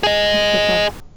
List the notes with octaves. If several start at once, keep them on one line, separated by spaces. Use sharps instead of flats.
G#4 D#5